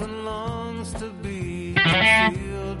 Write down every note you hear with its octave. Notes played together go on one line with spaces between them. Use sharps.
G4
E3
F#3
A3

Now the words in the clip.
and longs to be concealed